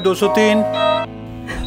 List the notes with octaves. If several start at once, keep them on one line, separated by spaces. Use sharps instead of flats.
D#5 F#5 A#5 C#6
D#4 E5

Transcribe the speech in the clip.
203